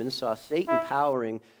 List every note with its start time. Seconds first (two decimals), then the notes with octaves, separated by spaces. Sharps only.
0.68 E4